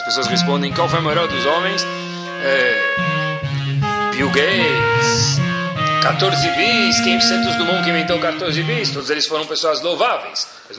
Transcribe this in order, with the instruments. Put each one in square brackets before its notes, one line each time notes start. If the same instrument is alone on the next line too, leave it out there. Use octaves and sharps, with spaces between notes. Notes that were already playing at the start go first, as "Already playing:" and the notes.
Already playing: [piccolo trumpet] F5
[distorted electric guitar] G#3
F3
[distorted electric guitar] C#3 [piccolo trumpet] D#5
[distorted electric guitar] D#3
[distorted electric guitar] G#3 [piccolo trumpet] C#5
[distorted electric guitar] F3
[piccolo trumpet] C#5
[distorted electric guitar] F3
D#3
C#3
[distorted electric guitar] G#3 [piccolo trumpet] G#4
[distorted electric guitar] F3 [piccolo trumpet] C#5
[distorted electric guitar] A#2
[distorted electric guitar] C#3 [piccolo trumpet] A#4
[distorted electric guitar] A#2
C#3
A#2
C#3
[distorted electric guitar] F3 [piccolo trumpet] C#5
[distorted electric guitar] D#3 [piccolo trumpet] D#5
[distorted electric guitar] D#3
[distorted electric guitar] C#3 [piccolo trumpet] F5
[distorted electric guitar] C#4
A#3
A#3
A#3
A#3
G#3
F3
D#3
D#3
C#3